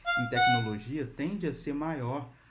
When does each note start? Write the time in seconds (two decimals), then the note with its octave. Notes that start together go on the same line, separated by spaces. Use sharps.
0.07 F5
0.36 F#5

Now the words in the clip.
em tecnologia tende a ser maior